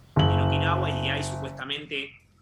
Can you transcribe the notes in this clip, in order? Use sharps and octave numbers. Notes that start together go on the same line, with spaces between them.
F#1 F#7